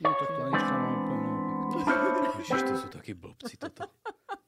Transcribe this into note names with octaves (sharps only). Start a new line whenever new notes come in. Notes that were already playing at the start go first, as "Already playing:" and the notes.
C#5
E3 G#3 B3 C4 D4 D5
D4 E4 F4 C5 C#5
B3 C4 G4